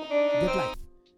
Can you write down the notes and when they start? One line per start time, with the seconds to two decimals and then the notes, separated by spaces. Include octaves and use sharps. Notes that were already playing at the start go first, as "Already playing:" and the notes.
Already playing: D#4
0.10 D4
0.29 D4
0.47 C4